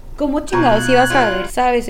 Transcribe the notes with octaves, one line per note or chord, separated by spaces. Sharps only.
B2 F3 A#5 C#6 F#6 G#6
G3 B3 F4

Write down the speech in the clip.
¿cómo chingados ibas a ver, sabes?